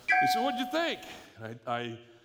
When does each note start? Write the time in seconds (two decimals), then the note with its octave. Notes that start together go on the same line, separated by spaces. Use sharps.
0.08 F#5 G6 G#6 B6 D7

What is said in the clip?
He said, What'd you think? I, I,